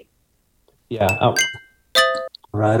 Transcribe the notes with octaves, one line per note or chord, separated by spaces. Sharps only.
E7
G6 C7 F#7
C5 E5 D#6 A6 F#7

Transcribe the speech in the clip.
Yeah. Oh, Right,